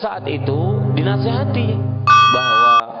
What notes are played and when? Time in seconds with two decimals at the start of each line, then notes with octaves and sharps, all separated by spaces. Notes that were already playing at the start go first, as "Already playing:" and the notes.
0.12 G#2 C3
2.07 D6 F#6